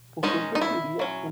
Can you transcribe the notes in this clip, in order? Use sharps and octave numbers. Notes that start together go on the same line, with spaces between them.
D#3 G#3 C#4 D#4
D#4
E4
F#3 C#4